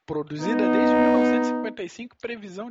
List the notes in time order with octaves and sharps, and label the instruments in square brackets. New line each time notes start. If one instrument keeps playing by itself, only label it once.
[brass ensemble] B3 D#4